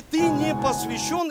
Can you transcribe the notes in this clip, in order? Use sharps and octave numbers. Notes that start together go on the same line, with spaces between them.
F#1 E2 B2 G#3 G#5
F#5
A5
F#1 E2 B2 G#3 G#5
F#5
A5